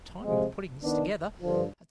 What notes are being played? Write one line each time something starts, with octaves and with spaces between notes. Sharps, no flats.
C3 F3 G#3
D#3 B3 D4
G2 D3 F3